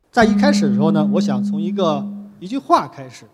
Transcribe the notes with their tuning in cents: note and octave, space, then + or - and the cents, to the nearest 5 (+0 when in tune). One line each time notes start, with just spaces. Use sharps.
G#3 -35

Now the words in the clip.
在一开始的时候呢，我想从一个一句话开始。